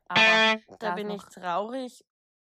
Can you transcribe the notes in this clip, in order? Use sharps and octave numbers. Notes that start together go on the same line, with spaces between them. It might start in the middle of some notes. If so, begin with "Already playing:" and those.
A3